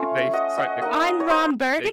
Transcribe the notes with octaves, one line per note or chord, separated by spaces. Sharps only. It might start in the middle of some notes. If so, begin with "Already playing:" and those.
Already playing: A3 C#4 F4 C#5 F5
D#5 F#5
D#5 F#5
A#3 D#4 D#5 F#5
C#5
C5 D#5